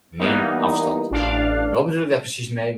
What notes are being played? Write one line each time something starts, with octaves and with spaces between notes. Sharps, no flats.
E3 G3 A#3 B3 D#4
A1 D4 F5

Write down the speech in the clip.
Neem afstand. Wat bedoel ik daar precies mee?